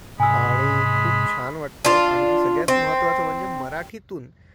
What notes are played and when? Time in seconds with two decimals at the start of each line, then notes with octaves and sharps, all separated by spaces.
0.20 G#2 C3 G#3 G#5 B5 E6
1.85 D4 F4
2.68 C4